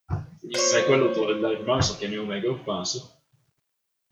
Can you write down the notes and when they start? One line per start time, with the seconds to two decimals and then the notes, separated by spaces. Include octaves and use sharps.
0.54 C5 C#5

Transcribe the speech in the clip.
C'est quoi l'autre la rumeur sur Kenny Omega, vous pensez?